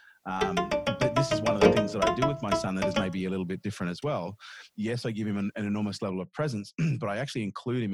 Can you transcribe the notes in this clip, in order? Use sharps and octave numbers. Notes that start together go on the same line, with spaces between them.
G4
F4
D4
C#4
D4
E4
D#4
D4
G#2 F3 A#3 D4
D#4
E4
F4
E4
E4
D4
C#4